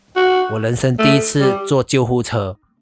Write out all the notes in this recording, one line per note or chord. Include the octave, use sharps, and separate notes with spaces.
F#4
A3
G3